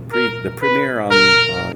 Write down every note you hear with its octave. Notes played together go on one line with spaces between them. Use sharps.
A#4
B4
A#4